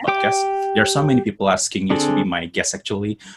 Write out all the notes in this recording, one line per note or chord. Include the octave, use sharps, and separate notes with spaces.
G4 G5 D6
D3 C4 D4 G#4 A4